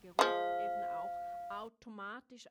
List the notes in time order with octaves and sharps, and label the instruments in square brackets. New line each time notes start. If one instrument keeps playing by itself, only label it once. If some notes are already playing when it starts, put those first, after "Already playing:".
[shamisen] F3 G#3 [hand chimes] F5